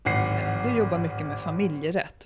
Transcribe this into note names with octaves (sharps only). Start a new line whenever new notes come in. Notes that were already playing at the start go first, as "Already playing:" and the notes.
D1 G#1 F#5 C7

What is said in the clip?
Eh, du jobbar mycket med familjerätt.